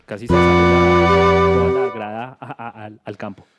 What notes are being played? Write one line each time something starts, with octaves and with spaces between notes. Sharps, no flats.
F2 F4 B4 D5 F#5
G4